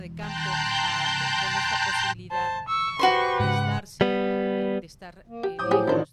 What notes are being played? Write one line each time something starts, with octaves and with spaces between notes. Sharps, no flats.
G5 A5 A#5 C6 F#6 G6
C5 A5
C#6 E6
F#4 G4 B4 C5 C6
G#2 C#3 F#5
G3 B3
A#3
G4
A2 F3 F#3 D6 D#6 G6
G4 G#4
A1 D#3 D4 E4 C5